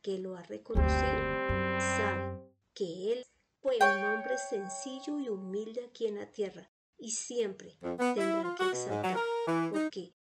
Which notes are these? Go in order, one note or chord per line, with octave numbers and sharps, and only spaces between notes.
F#1 D2 G3 C4 G4
F#2
C#5 G5
F2
B3
E4
F4
F#4
B2
G#2
F#3
A#4
E3
D#4